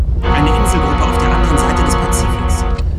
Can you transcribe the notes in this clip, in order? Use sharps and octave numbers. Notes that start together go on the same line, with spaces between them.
F3 F#3 B3 A#4